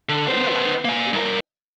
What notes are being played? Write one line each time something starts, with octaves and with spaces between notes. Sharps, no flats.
D3
B3 C5
A#3 G#5
G2 A#4